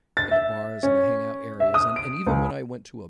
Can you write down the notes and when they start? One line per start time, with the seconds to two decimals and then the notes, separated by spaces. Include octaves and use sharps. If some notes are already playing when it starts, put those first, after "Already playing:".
0.17 A6
0.31 E5
0.83 C#4
1.60 E5
1.74 D#6
1.96 D7
2.27 C#2